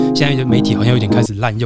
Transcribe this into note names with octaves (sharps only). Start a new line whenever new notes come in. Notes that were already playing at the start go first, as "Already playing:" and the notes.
Already playing: C3 D#3 C4 F4 G#4
G#1 G#2 D#3
A#2 G#3 D#4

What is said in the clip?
现在的媒体好像有点开始滥用。